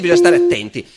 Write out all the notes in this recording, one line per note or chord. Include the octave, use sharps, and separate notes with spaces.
F4